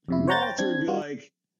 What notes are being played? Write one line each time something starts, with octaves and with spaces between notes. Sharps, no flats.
F2 C3 E4
C5 C#5 F#5 A#5 G6 A6
G5
C4 D4 G#6
G3 F4 F#4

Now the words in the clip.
Walter would be like,